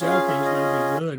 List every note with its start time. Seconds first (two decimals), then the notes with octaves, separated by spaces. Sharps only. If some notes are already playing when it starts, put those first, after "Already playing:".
Already playing: C#4 F4 G#4
0.11 F5
0.28 E5
0.45 D#5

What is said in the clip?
healthy, he's going to be good.